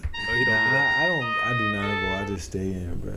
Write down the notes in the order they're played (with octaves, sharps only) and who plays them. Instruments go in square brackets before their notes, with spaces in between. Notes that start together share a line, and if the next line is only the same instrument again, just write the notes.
[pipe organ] A#5
D#5
A4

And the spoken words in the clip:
Oh, he don't do nah that. I, I don't. I do not go. I just stay in, bro.